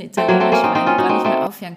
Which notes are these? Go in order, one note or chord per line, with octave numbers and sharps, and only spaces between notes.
A3 C4
F#3 A#3
A3 C4
A#3 C#4
C4 D#4
C4 D#4
C#4 F4
D#4 F#4
C4 D#4
A3 C4